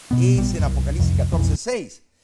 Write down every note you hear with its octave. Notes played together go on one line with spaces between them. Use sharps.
B2 B3
A#1 G3
C2 F#2
C2 F2
B1 F2 E3